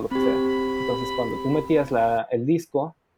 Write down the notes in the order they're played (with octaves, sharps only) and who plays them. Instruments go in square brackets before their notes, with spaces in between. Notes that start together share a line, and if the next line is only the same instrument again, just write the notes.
[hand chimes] C4 G4 [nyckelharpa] B5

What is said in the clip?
lo que sea. Entonces, cuando tú metías la, el disco,